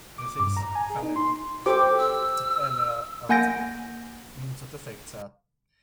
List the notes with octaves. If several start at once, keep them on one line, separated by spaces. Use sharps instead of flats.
D6
G2
A#5
G#5
G#4
D#4
C6
G4 A4 C5 D6
E6
A#3 F#5 G#5 G6 A#6 D7